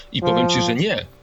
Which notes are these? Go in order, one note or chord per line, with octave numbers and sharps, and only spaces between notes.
F3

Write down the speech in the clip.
i powiem ci, że nie.